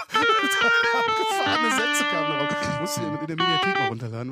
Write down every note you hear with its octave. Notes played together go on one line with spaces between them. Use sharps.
A4
A#4
A4
G4
A#4
A#4
A4
G4
D4
D#4
C4
D4
F#4
G4
G4